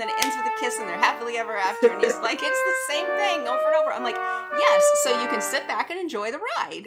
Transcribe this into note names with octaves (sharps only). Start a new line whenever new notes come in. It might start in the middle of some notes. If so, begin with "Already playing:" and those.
Already playing: A4
A3 D4 F#4
A#4
G3 A#3 D#4 F#4
C5
A#3 D4 F#4 D5
D#5
A#3 F#4
D5
G3 A#3 D4 G4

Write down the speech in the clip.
then it ends with a kiss and they're happily ever after. And he's like, it's the same thing over and over. I'm like, yes, so you can sit back and enjoy the ride.